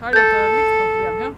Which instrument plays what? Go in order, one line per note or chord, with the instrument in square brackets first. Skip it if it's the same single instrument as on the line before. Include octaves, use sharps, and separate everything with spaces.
[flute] A4 [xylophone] G6 A6